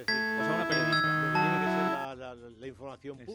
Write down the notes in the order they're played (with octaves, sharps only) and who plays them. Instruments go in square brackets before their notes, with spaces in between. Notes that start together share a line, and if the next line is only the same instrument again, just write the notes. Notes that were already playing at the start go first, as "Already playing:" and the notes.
[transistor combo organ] A3 [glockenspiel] G#6 B6
[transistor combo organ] E4
[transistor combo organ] D#3 [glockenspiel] G#6 B6
[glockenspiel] E6 G#6
[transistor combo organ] D#3
[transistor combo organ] F#3 [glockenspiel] A5
[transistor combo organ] E4